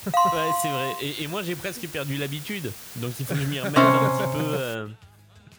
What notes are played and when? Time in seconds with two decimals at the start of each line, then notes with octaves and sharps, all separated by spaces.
0.14 F5 C6
3.76 C3 C#4 C5